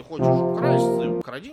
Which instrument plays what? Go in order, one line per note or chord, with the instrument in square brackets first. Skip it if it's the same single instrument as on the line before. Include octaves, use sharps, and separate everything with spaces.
[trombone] C3 [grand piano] F3
[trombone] C3 [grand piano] A#3 F4 A#4
[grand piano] F3